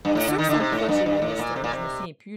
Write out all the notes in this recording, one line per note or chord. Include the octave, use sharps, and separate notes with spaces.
G2
A2
D3
D#3
D3
C3
A2
G2
G2
A2
A#2
C3
A#2
C3